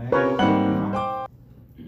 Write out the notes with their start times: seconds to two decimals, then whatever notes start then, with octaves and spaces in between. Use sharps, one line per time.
0.12 C3 C#4 F4 A#4 B4 C#5
0.39 G#2 G3 A#3 C4 F#5 F#7
0.93 C5 G5 D6